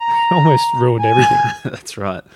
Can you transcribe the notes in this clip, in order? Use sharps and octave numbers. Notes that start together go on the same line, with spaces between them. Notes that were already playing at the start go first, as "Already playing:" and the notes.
Already playing: A#5
G#5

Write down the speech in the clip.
almost ruined everything. That's right.